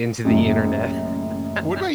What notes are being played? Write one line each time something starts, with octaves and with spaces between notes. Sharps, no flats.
A1 F#2 A#2 C#3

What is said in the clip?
into the internet. what about